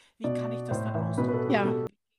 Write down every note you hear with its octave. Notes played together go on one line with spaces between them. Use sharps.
B2 D5
A2 C5
E3
B2 B4
B4
A4
G4
B2 A4